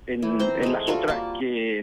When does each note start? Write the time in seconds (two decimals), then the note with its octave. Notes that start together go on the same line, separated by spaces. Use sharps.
0.22 E3
0.39 C4 C5 A#5
0.63 G#3 A3
0.87 G3 F4 F#4 A4
1.08 A#3 A5